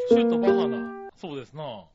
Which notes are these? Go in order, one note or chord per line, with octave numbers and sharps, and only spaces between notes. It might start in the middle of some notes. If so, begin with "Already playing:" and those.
Already playing: B4
A#3
G4